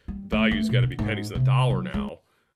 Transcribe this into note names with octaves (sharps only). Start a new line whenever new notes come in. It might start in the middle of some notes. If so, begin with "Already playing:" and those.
G3
A3
A3
B2
D3
G#2
C3
F#3
G#3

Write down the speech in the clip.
value's got to be pennies on the dollar now.